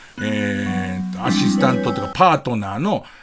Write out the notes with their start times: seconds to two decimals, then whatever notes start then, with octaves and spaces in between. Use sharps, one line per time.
0.18 B3 F#6 A#6
0.66 F#3
1.26 F3 G3 G#3 C4 D4 E4
1.58 B4 C#5 G#5 G6
1.86 G5 G#5 E6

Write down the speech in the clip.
えー、アシスタントというかパートナーの